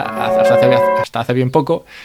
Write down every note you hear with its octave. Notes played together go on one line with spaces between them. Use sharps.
A2
F#3
C5
B5
C5